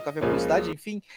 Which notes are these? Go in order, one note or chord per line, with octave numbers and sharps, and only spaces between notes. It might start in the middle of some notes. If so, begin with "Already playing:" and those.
Already playing: D#5
C#2 C#3 F3 A#3 C#4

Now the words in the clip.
Café Velocidade. Enfim,